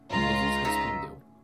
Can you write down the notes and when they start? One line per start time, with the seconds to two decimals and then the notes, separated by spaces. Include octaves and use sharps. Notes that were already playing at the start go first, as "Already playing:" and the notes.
0.11 C#2 F4 A#5
0.65 D#4 E5